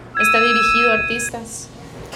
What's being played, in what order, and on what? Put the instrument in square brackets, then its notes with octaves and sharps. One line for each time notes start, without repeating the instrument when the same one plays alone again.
[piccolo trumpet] E6 [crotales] G#6 D#7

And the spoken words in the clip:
está dirigido a artistas?